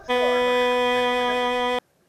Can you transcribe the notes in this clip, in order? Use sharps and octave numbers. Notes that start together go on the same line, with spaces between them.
B3